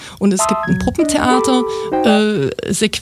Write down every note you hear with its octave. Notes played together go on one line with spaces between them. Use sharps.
E5 A5 C6 D#6 E6
F#3 G#6
D4 D#5
G4 A4 B5 D6
D#4 F#4 C5 G5
D5 G5